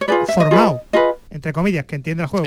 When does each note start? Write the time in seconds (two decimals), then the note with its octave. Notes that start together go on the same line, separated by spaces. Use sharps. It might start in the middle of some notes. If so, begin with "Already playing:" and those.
0.01 C#5
0.08 F4 G#4 B4 D5
0.28 E5
0.40 D#5
0.51 F4 G#4 B4
0.93 F4 G#4 B4 D#5